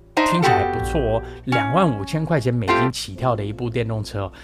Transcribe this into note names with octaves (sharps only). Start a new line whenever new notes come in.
D4 D#4 C5 D#5 E5
B3 F#4 G4 A4
C#4
A3 C4 F4 G4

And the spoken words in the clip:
听起来不错哦，两万五千块钱美金起跳的一部电动车。